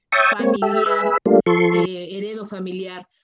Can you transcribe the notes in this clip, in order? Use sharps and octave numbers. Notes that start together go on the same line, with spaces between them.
C#5 E5 G5 A5 C#6 D#6
A#3 C4 C#5
G4 A4 E5
G#4 B4 E5
G3 A3 A#3 D4 F4
F3 A4 C6 C#6